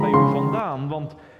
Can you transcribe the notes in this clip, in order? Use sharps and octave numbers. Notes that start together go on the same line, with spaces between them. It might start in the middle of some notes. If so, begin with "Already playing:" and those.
Already playing: F3 G#3 A#5 B5
C#3 C6